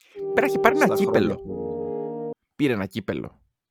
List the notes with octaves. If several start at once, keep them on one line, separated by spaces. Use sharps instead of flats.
D#3 G3 D4 G4
D#3 A#3 D4 G#4
G#4